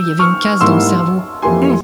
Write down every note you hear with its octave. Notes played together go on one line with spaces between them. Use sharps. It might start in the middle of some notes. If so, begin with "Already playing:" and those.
Already playing: E6 G6
C#6 F6
G#2 G3 A#3 E4 G4 C6 E6
F2 E3 A#3 E4 G4 G#5 C6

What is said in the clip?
y avait une case dans le cerveau Hmm.